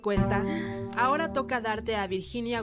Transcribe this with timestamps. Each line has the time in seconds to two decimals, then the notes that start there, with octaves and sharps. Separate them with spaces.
0.17 A#2 G3